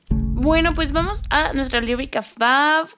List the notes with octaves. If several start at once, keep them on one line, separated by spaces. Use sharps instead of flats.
D1 G#1 C#3 A3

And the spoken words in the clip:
Bueno, pues vamos a nuestra lírica fab.